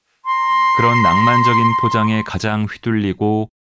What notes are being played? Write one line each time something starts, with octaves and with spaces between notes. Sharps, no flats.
A#5 C6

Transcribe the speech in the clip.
그런 낭만적인 포장에 가장 휘둘리고